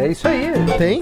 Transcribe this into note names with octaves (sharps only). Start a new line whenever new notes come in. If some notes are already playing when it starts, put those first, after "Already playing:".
B3 E4 D#5 F#5 G5 A5
D#4
E3 D4 F4
A4 A#4 C5 D5 F5 F#5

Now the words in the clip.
É. é isso aí. Tem?